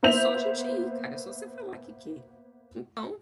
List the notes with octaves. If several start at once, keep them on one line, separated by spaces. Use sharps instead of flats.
A#3 B3 C5 E5 G6 F7